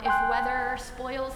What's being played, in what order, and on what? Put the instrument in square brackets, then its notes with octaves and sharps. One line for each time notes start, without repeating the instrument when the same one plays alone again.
[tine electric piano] G5 G#5 C6 F#6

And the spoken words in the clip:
if weather spoils